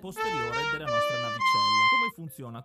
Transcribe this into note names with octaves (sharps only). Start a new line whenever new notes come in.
A4
A#4
D5
C6